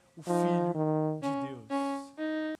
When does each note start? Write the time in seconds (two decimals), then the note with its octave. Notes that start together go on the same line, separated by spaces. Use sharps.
0.27 F3 D#4
0.75 D#3
1.22 C#4
1.71 C#4
2.18 D#4